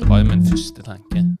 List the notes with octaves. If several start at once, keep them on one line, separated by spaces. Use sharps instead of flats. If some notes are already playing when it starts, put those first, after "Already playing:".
G1 G#3
G2 F3
E4
F3